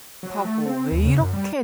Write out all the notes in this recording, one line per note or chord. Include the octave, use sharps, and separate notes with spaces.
F#3
A3
C4
D#2
C#3
F#2
G3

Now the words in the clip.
답하고 왜 이렇게